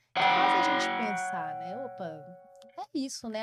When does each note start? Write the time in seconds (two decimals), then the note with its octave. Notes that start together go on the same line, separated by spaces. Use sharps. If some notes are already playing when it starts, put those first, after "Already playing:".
0.17 C#5 F#5 G5